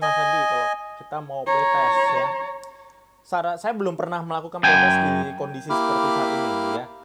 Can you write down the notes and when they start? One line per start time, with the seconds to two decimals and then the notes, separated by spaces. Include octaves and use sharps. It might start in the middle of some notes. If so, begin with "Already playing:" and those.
0.02 D#5 G#5
1.47 C#5 A#5
4.63 F#2 G5 G#5
5.70 A#3 E4 G4 B5 D6 F6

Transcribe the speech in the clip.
Mas Adi kalau kita mau playtest ya? saya belum pernah melakukan pretest di kondisi seperti saat ini gitu ya.